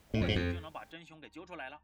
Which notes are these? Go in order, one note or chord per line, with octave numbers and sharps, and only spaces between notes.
A2
F2
G#2
F2